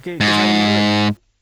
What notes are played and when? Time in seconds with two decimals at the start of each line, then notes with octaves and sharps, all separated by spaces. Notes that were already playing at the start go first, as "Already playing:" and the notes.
0.21 G#2